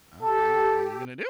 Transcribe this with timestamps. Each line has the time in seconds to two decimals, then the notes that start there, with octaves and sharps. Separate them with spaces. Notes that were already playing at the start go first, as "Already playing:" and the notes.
0.22 G4 A4